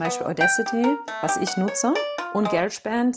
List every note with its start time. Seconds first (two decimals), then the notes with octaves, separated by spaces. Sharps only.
0.05 B3
0.41 G5
0.66 G4
0.84 A#4
1.08 A3
1.29 G4
1.47 F#5
1.68 C#5
1.95 D5
2.18 F4
2.45 G#3